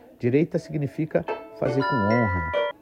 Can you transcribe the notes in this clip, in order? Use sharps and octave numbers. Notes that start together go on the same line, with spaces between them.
A4 E5 A5
D4 F#4 A4
B5 F6 A6
C5 B6
A#4 B4 D5 C#6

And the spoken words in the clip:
direita significa fazer com honra,